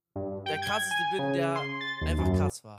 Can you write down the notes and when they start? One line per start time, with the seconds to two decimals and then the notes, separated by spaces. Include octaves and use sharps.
0.16 G2
0.46 G5
0.62 G#6
0.91 G#5
1.19 C#3
1.55 C6
1.81 A6
2.01 D#2
2.18 F#2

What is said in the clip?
der krasseste bin, der einfach krass war.